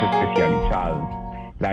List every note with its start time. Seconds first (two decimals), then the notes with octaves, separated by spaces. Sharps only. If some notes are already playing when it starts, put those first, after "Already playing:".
Already playing: A#2 F#3 A#3
0.12 G#4
0.36 A#4